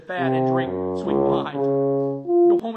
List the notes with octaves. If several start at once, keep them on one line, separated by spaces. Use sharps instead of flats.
C3
F#2
C#2
C#3
F4